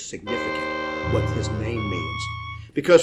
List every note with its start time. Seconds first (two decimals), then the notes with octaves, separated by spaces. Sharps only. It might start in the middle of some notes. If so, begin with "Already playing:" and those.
0.27 D#2 C5
1.04 E2 A2 D3
1.77 C#6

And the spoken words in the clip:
significant what his name means. Because